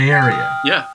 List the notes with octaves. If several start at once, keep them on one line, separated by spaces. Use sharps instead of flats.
G5
F6
D#6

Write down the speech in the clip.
area, Yeah.